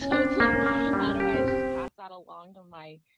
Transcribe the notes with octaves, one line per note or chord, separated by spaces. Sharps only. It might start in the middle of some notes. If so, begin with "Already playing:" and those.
C#4
C4 D4
A#3
C#4
A#3
D4
G3 C#4
G4
C4
G4